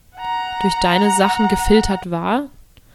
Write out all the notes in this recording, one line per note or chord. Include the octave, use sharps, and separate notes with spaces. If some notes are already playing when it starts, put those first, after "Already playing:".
F#5 A#5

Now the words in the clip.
durch deine Sachen gefiltert wahr.